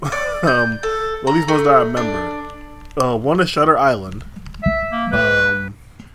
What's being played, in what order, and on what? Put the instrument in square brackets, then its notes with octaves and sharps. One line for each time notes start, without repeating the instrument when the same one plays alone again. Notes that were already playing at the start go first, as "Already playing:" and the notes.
[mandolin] D5
G6
A4
A#5
A3
D4
[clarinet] E5
A#3
B4